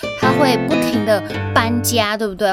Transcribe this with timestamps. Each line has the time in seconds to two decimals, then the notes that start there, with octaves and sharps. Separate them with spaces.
0.03 D5
0.22 C3 F3 A3 B3 A4
0.71 E3 B3 D#5
0.93 G#2 D#4
1.30 G2 D3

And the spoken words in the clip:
他会不停的搬家，对不对？